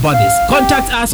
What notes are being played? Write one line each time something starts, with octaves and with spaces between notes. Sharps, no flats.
F5
G4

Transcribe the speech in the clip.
bodies. Contact us